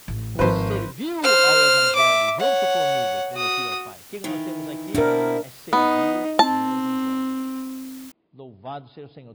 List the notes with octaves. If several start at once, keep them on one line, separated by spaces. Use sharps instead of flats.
A1
G#1 F3 F4 B4 C5
C5 F6
E5 D6
C#5 F#5
F#4 D#6
D#3 E3
B2 C4 D4 E4 A#4
B3 D#4
C4 A5